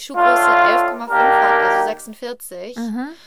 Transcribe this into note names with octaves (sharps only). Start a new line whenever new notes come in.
A2 A3 D4 F4
D#3 A#3 D4 G4 A#4